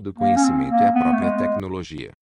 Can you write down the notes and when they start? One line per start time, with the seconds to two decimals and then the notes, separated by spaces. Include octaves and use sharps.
0.18 A#3
0.36 C#4
0.44 C4
0.70 A#3
0.96 B3
1.13 A3
1.21 G#3